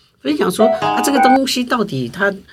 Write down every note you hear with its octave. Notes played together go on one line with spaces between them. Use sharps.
A#4 E5 F#5
G#3 D#4 F#5
B4 G5 C#7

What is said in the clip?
分享说啊，这个东西到底它